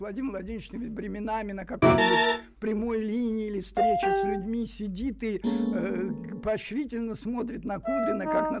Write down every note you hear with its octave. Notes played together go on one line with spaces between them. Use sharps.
F2 C3 A#3 E4 F#4 D6
A#4 A5
F5
G4
G#3 A#3 B3 C#4 A4
E5
D#4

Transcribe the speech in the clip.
Владимир Владимирович временами на какой-нибудь прямой линии или встрече с людьми сидит и э, поощрительно смотрит на Кудрина, как на